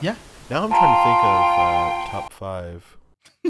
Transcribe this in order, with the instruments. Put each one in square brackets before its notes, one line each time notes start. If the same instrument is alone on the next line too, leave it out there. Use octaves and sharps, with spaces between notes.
[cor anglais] F4 [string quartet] G5 [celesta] A5 A#5